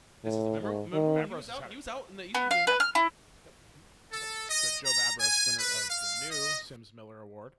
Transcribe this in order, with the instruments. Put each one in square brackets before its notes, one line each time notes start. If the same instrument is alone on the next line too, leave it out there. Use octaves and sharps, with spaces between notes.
[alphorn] A2
G#2
D#3
[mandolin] B3
F5
B4
F6
E4
[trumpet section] A4
D#5
A#5
G#5
B4
F5
D#5